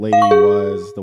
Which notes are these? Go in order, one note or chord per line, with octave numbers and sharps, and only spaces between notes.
F5
C#6
G#4